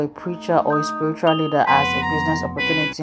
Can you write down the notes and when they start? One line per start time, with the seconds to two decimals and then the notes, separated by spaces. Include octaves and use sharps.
0.15 A3 D#4
0.70 D#6 G6
1.26 D#6 F7 G7
1.67 F1 B3 B4 F#5 C6
2.02 A#5
2.59 C2 C#4 B4